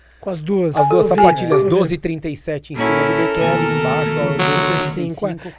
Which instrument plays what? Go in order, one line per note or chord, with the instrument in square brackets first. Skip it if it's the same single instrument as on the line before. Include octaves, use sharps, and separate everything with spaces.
[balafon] G#5
A4
G#5
G4
[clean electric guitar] A#2 F#4 [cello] C#4 E4 [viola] A4 A#4
[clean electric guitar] D#2 B2 G#5 [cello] A3
[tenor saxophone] F#3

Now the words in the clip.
com as duas. As duas sapatilhas, vi, é. 12,37 em cima do Bekele e embaixo 12,35.